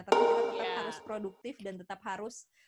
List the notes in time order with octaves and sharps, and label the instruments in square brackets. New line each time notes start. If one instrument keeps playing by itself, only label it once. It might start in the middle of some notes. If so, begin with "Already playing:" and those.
[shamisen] A#4